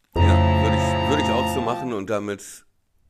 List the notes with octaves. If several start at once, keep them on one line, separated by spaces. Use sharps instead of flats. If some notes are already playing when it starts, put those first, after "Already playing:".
F2 A2 C#3 F3 C4 E4 A5 A#5